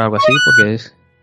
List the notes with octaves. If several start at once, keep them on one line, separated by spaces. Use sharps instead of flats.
C#6
D#5
D#6
F#6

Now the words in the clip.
algo así porque es